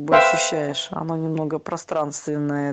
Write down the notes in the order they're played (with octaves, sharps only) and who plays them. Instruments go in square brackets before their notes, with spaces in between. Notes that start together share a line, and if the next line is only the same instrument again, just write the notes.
[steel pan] B4 C5 E5 F5 G5